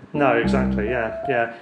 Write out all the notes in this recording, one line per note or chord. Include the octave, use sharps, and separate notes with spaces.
D4
C2
E5
E5
F5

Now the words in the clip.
No, exactly. Yeah, yeah.